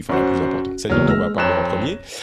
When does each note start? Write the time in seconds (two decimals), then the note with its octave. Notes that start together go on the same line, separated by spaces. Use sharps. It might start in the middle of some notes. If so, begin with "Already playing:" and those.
0.09 F#2 C#4 F#4 C5
0.89 F#1 E2 F#3 F6
1.08 G#3 E6 F6 A#6
1.38 F2 C4 C#5 A#5 F#6 E7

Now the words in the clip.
Enfin la plus importante, celle dont on va parler en premier.